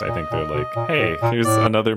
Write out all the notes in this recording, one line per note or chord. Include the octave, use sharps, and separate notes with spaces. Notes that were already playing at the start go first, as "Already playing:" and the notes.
Already playing: D#5
A#2
A#2
B2
A#2
A2
A#2
A2 D5